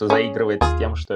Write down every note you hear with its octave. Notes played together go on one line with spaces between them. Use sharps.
C#4 G#4
D#2 F4 G#4